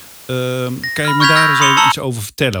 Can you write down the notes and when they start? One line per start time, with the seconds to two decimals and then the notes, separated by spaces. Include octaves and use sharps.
0.84 A#6
1.05 B5 F6
1.20 C#6 F6 G6 G#6 B6 F7
1.35 E6 F6 G6 A#6
1.60 B5 C6 D#6 C#7 F7 G7
1.77 A5 A#5 E6 C#7 F#7 G7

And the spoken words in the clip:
Uh, kan je me daar eens even iets over vertellen?